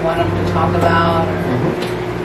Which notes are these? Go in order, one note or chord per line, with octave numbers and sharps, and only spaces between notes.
G1 F3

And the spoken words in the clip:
want them to talk about, or Mhm.